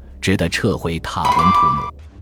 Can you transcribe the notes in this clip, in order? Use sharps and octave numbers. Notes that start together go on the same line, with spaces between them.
B5
C6
D6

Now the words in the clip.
只得撤回塔伦图姆。